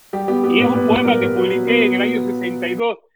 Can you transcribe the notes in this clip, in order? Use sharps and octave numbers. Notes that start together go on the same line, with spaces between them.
G3 G4
B3 G4
B3 G4
A#2 B4
A#2 B4
A#2
G3 A#4
A#2
F#3 B4
B3
B3 B4